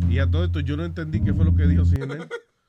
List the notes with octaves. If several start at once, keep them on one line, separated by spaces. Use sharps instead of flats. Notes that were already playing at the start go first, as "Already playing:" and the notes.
Already playing: F2
G#2
G2
F#2
F2
F2